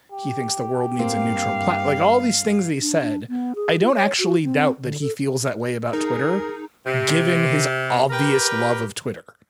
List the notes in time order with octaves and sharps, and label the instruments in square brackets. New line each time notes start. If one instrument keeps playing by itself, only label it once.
[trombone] G4
[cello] G2 F5 [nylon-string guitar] A#3 C4
[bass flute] D4
D4
B3
G#4
F4
C#5
F#4
C4
D3
A4
[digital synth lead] D#4 [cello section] G#4 [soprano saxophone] A#4
[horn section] C3
G4 A#4 B4 G5